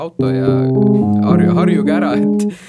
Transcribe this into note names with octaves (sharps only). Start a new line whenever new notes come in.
C3
C3
G#3
G#2
F3
G#3
D4
G#3